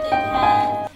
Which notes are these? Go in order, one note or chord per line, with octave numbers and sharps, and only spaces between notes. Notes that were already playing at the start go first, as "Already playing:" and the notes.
Already playing: D#5
G5
G5
G#5